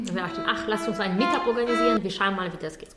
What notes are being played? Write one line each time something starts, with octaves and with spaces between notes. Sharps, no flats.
E4
E4
F4
E4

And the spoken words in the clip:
Und wir dachten, ach, lass uns ein Meetup organisieren, wir schauen mal, wie das geht.